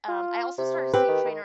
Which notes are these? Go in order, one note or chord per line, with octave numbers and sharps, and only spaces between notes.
F4
C3
C4 G4 B4
D#3
D#3